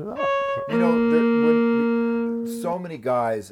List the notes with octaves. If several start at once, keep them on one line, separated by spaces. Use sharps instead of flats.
C#5
A#3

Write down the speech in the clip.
it up. You know, there when so many guys.